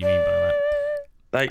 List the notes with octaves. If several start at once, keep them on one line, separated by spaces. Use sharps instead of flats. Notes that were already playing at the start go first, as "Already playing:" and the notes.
D5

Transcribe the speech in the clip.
you mean by that. Like